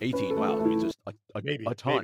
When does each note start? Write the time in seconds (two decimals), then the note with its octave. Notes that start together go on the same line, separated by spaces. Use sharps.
0.13 C#4 B4
0.30 A4
0.37 A3
0.48 A4
0.59 A3
0.65 E4